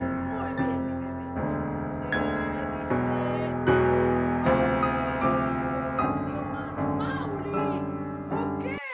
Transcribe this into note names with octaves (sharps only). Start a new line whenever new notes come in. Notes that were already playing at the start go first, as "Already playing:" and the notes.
Already playing: F#1 F2 C3
F#1 F2 C3 A6
E1 D2 D3
E1 D2 D3 G#6
E1 E2 B2 F#3
E1 E2 B2 F#3 F#6
D2 C3 F3
D#6
D2 C3 F3 D6
G#1 F#2 D3 D#6
G#1 F#2 D3
F#2 D3 G3 E6
F#2 D3 G3